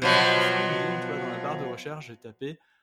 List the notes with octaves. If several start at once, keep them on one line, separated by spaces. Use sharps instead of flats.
B2 F3 F#3